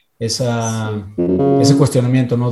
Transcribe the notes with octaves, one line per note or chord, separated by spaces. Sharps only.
F2
F#2
C#3